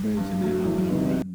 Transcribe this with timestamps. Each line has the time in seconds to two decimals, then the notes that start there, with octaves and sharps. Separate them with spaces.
0.16 G2
0.41 F#3 A3
0.64 E2
0.88 C3 E3 B3 D#4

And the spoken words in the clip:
virgin when I'm around